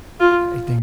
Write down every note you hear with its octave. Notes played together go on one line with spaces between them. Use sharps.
F4